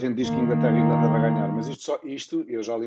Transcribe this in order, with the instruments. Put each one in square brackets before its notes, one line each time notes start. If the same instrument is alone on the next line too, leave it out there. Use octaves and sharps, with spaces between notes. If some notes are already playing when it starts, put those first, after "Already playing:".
[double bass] D#3 A#3